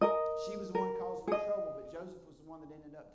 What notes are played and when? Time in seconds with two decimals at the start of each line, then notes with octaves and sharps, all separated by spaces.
0.01 A#4 D#5
0.75 A#4
1.27 G#4 D#5